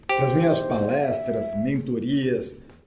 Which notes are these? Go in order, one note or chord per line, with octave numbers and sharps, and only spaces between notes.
G4 C5
E5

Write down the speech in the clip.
Para as minhas palestras, mentorias,